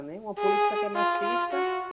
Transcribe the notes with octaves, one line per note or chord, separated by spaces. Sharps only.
G#4
F4
F4
F#4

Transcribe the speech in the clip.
né? Uma política que é machista